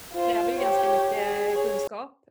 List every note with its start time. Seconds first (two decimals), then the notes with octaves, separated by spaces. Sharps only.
0.13 F4 C5
0.57 G4 C#5
1.15 G#4
1.55 C#5